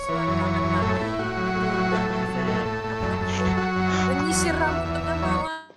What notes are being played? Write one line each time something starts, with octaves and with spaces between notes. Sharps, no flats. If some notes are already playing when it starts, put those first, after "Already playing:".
Already playing: C#5
E3
F#2
E3
F#2
A2 A4
A2 E4
A2 F#4
F#3
A2
F#3
A2 A4
F#3
F#3
A2 A4
A2
A2
F#2
F#2
F#3
F#3 F#4
F#2
F#3
F#3
E2
E2
E2 E5
E2
E5
E2
F#3 C#5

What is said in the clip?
selangkangan kaki gitu nggak ngefek. Apalagi ya menyisir rambut tengah malam